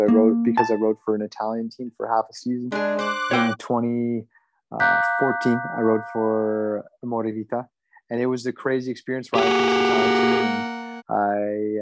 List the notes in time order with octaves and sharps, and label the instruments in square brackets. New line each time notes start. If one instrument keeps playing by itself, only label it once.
[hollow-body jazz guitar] A#3
A5
[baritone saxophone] G#3 [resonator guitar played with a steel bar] D4 G#4
[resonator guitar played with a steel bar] C5 [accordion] D6 F#6
[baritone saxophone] A#2 [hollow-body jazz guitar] C#5 G5
[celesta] F5 A#5 D6 F#6 G6 B6
[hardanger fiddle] A#3 F#5 [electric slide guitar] G4 G#4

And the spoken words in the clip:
I rode because I rode for an Italian team for half a season. In 2014, uh, I rode for Amore Vita, and it was a crazy experience riding for this Italian team. And I